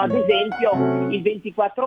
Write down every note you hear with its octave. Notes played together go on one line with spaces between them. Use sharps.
C#5
F5
F#5
C3 F#3 A3 C#4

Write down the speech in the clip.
Ad mm. esempio il 24